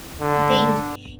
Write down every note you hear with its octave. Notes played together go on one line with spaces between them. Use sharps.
D3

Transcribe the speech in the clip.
Entende?